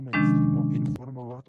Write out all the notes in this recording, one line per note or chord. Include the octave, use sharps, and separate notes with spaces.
C3 D#3 F3 G#3 C#4 D4